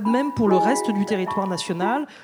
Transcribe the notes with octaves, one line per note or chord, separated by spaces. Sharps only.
C#4 D4 B5
E4 F#4 G#4 D#5 G#5
F5 G5 B5
D5 G5
E5 F5 A5 B5 C#6
F4 A#5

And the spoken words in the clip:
de même pour le reste du territoire national,